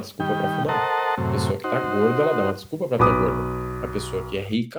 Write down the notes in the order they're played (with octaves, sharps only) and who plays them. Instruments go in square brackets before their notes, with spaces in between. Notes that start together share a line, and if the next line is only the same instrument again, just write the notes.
[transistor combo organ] D#3 G3 G5
A4 A#4 C5 D#5 F#5 A5
F#2 A2 C3
D#4 F#4 C5
[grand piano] B1 B4 D6 D#6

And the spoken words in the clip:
desculpa para fumar. A pessoa que tá gorda, ela dá uma desculpa para estar tá gorda. A pessoa que é rica,